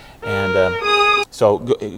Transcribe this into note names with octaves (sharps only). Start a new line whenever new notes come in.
A#4
G#4 D#6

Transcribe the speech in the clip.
And um, so go,